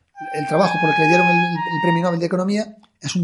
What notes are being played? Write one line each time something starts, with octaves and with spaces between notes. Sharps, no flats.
G5
G#5
A#5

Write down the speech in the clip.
el trabajo por el que le dieron el, el premio Nobel de Economía es un